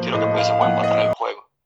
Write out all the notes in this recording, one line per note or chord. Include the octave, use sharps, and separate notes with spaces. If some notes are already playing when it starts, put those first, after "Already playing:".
Already playing: A2 F3 A#3 C5
A2 D#5
F5
F3 A#3 F#5
D#5